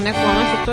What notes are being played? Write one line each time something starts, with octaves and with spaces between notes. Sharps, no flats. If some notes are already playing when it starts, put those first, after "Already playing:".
A3 D4 F#4 G5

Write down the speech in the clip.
nekom momentu, to